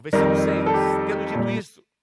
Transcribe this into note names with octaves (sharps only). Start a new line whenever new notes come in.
F2 D#3 G3 A#4
A4
G4
A#2 G3